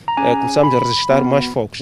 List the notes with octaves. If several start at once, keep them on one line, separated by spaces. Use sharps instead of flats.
A#5
C#4 G#4 G#5
B5
B3 F#4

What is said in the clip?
eh, começamos a registrar mais focos.